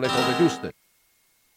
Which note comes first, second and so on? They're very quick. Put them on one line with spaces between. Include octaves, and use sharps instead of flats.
G3 C4 B3 A#4 G#3